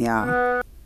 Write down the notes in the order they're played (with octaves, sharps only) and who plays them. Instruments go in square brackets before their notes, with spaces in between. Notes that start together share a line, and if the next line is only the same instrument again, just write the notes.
[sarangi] B3 [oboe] F#5